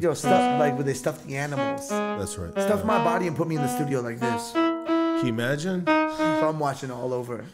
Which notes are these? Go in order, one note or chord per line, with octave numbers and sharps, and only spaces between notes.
B3
C#4
G#3
G3
A#3
B3
A#3
E4
E4
D#4
D#4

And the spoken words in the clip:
Yo, stuff like when they stuff the animals, That's right. stuff Yeah. my body and put me in the studio like this. Can you imagine? So I'm watching all over.